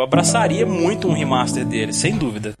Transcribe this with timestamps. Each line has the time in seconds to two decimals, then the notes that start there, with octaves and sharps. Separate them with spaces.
0.13 G#2 E3 E5
0.29 D5
0.45 C#5
0.59 F#4
0.84 E4
1.07 A2 E3 E4
1.30 D4
1.53 D4
2.04 D3